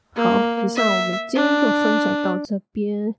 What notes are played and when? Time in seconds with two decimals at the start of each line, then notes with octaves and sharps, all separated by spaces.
0.16 A#3
0.76 E5
1.35 D4